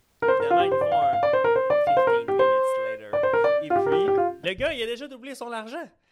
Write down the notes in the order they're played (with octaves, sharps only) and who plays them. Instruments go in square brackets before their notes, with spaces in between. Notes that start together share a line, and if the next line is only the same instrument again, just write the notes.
[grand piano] A#4
C5
A#4
F4
G4
C5
D5
F5
F5
F5
D5
C5
A#4
C5
D5
F5
C5
A#4
G4
C5
D5
C5
A#4
D5
F4
G4
A#4
G4
G4
F4